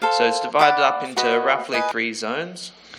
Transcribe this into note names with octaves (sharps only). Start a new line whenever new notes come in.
A4 C5 F5
D5 F#5 B5 D6
F#4 B4 D#5
B4 D#5 G#5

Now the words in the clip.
So it's divided up into roughly three zones.